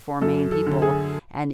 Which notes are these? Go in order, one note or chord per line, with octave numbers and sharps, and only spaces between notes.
F#2 A4
A4
D3
G#4